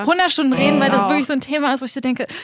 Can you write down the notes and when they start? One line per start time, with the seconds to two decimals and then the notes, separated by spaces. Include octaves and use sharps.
0.54 E3
0.57 F#3
0.61 G#3
0.65 D4